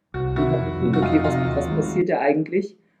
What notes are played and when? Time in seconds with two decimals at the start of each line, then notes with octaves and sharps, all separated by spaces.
0.14 C2 F#4
0.36 C3 D#3 E4 F#4
0.58 F2
0.80 C3 F3
0.93 F#4
1.02 F2 D#4 F4
1.24 C3 F3 D#4 F4
1.46 D#2
1.68 D#3 G#3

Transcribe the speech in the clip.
und habe geguckt, mhm. okay, was, was passiert da eigentlich?